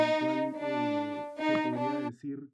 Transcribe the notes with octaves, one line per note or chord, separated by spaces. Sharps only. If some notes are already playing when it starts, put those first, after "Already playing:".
Already playing: D#4
D4
D#4
D4